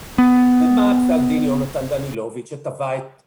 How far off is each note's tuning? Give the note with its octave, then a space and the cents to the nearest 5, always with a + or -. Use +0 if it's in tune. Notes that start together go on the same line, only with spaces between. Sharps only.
B3 +15